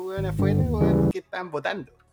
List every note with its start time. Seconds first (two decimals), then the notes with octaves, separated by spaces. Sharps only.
0.18 G#1
0.39 G2 D3
0.59 D#2
0.81 C#3 E3 G3